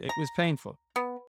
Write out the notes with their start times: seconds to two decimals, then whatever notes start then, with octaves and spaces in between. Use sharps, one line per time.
0.09 A#5
0.96 B3